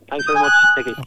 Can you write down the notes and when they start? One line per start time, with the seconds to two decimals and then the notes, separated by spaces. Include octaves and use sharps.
0.19 G6
0.27 D#6
0.35 G#5
0.43 F#6